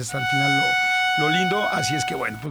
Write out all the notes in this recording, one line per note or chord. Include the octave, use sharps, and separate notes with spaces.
F#5
F#5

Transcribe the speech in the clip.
hasta el final lo, lo lindo. Así es que bueno, pues